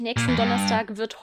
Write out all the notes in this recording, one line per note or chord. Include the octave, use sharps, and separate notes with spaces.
A#2
E2
G2